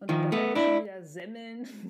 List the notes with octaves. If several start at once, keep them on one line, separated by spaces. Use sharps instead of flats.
D#3 F3
A3 B3
D4 E4